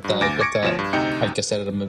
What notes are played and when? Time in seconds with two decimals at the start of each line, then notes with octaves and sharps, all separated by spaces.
0.04 G2 F#3
0.21 D2 G#5 D6 A6 A#6 D7
0.40 C#6 D6 G#6 A#6 C#7 D7
0.62 D2 B2 F3 C#5 E7
0.79 G2
0.93 D2 C3 D#4 G5 G6 C#7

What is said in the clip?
Esta encuesta, hay que hacer